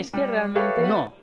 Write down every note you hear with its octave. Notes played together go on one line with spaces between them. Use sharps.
G3
G4 A4 B4 C#5 E5 F5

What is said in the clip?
Es que realmente No.